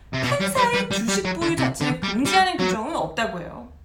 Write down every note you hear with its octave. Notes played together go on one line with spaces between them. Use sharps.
C3
B2
G3
G3
G3
G3
G3
F#3
D3
C3
D3
G3
G3
F#3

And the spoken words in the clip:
판사의 주식 보유 자체를 금지하는 규정은 없다고 해요.